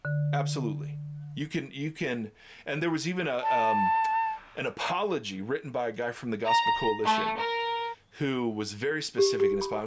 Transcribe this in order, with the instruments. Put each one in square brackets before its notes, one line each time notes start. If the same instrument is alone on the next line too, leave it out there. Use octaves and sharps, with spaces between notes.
[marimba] D3
[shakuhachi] A5
[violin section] A#5
A3
A#4
[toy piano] G4
G4
B5